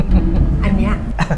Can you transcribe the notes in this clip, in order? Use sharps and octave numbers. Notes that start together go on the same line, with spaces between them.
C#4 E4
D2
A#3